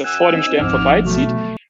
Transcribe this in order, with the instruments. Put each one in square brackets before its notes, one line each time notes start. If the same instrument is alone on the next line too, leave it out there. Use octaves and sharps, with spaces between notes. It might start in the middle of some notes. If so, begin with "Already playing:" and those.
[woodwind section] F#2 G#5 E6 [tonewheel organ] F#5
[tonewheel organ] C4 D#4
[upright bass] G#1 F3 [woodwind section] F#5 D6 F6
[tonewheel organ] B2 F#3 [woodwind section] A3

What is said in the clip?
er vor dem Stern vorbeizieht.